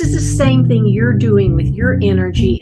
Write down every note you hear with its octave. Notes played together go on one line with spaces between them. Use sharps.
G#1 D3
B2 E3 A#3
G#2 C3
D1 C2 D3
F#2 B2
E1 A#1 A#3